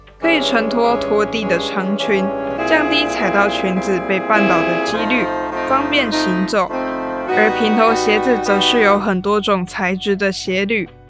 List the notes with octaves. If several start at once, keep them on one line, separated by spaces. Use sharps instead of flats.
G2 E3 G#3 C#4
G2 E3 G#3 C#4
G2 E3 G#3 C#4
G2 E3 G#3 C#4
A#2 G3 C4 E4 G#4
A#2 G3 C4 E4 G#4
A#2 G3 C4 E4 G#4
A#2 G3 C4 E4 G#4
F3 A3 C4 D#4
F3 A3 C4 D#4
F3 A3 C4 D#4
F3 A3 C4 D#4
G3 B3 D#4 F#4
G3 B3 D#4 F#4
G3 B3 D#4 F#4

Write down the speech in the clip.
可以承托拖地的长裙，降低踩到裙子被绊倒的几率，方便行走。而平头鞋子则是有很多种材质的鞋履，